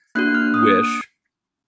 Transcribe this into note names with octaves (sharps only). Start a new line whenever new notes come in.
A#3 D4 F#4 F#6
F6
D#6